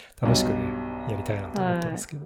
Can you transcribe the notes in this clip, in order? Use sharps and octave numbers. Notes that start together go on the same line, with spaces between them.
B1 G2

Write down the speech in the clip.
楽しくね、やりたいなと思ったんですけど。